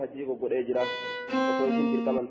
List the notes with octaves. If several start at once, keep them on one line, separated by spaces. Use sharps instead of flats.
B4
C4
A#3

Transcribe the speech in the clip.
حجيب قرين هجرة وصوصين تلك من